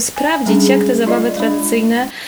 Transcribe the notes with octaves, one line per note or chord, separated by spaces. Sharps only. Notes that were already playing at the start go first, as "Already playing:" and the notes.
G#5
G3 G#3 C#4 D4 G#4
F4 D5 D#5
G#3 D4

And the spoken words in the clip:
sprawdzić, jak te zabawy tradycyjne